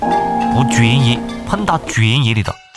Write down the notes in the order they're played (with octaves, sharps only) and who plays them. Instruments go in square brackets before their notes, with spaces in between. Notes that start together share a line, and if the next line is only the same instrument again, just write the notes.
[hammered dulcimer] C3 F3 A#3 G#5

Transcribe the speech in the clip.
不专业碰到专业的了。